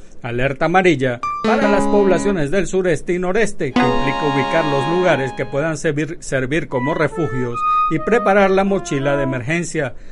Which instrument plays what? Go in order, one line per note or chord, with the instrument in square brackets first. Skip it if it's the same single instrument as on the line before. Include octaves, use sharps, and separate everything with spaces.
[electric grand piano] D6
A3
[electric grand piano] G#3 [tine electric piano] C#4 B5
[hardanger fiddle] G#3 G#5 [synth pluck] B3 G#4 [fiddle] C#4 A#5 [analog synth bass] F4
[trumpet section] B5
A4
D#6
D#5
D5
F4
E4